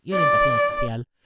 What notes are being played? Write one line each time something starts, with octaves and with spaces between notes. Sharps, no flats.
D5